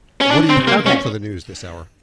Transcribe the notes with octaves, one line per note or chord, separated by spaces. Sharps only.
C#4
D4
C4
A#3
C#4